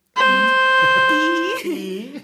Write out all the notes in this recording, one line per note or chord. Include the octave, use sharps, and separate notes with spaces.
C5